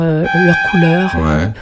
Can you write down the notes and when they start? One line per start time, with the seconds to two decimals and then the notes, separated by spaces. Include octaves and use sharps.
0.25 G5 G#5